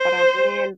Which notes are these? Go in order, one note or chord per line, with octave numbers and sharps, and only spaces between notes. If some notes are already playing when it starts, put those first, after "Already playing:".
Already playing: C5